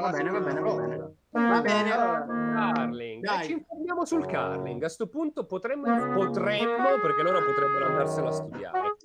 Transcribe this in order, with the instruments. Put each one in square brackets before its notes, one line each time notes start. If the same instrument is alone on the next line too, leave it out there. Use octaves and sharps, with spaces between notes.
[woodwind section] F#4
F#2 D#3
A#3
G#3
A#3
F2 D#3 A#3
F#2 C#3
A#3
C#2 C#3 B3
B3
A#3
A#3
F#4
G#4
F#2 D#3
F#4
G#4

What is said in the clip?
Va bene, va bene, va bene. Uh, va bene. Allora, carling. Dai. ci informiamo sul carling. A questo punto potremmo, inf- potremmo perché loro ah. potrebbero andarselo a studiare.